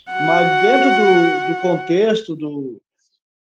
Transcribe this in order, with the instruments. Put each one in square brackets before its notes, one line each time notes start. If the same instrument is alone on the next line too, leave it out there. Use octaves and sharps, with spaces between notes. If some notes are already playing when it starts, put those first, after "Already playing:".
[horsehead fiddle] F#4 F#5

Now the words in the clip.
Mas dentro do, do contexto do,